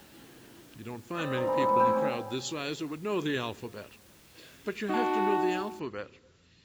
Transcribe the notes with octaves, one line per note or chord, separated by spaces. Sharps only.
C4 D5 D#5
G2 A#5
A#2 E3 B3
G#2 E3 F3 A3
C4 E4 G5
C3 E3 C#4
D#4 F#4 A5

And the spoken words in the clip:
You don't find many people in a crowd this size that would know the alphabet. But you have to know the alphabet.